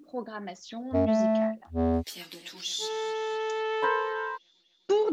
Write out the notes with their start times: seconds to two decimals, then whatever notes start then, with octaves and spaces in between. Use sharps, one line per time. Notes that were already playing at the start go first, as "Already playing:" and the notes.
0.93 F#2
1.07 A3
1.69 E2
2.81 A4
3.82 A#4 C5 B5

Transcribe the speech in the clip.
programmation musicale. Pierre de Touche. Pour